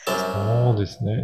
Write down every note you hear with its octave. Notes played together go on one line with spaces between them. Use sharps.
C2 F#2 F#3 A#4 A5 D6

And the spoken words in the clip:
そうですね。